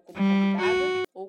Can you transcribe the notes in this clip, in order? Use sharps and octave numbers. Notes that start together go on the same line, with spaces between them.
G3
F#4